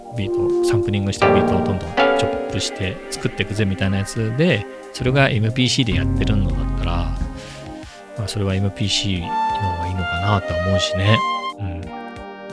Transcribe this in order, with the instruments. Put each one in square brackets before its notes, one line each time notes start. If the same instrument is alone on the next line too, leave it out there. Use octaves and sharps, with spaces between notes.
[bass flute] F4
[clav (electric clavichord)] A#1 D#2 G3 A3 G4
B3 C#4 G4 A4 F5 G#5
[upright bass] B2
F#1 C3
C#3
[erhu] A5
F5
D#5
C6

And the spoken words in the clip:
ビート、サンプリングしてビートをどんどんチョップして作っていくぜみたいなやつで、それが MPC でやってるのだったら、まあそれは MPC の方がいいのかなとは思うしね。うん。